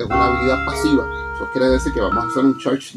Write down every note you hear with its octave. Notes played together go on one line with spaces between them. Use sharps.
G#1 C#2 C#4 G4 F5 C#6 E6
G#4 A#4 F5
A#1 D#2
E4 E6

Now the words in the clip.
es una habilidad pasiva. Eso quiere decir que vamos a hacer un charge